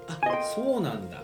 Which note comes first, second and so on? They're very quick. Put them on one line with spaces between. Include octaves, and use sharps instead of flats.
G#5 D#5 C6 G5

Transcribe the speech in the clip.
あそうなんだ。